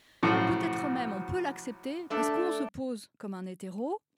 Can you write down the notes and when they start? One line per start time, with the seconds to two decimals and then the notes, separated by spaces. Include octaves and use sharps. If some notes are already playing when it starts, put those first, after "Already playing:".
0.23 B1 A2 C#3 F3 F#4
2.10 A3 D4 A4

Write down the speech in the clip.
Peut-être même on peut l'accepter parce qu'on se pose comme un hétéro